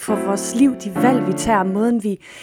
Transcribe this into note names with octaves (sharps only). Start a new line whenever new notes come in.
F#3 A3 C4 E4
D3 F3 A3 C#4 F4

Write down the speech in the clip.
for vores liv, de valg vi tager, måden vi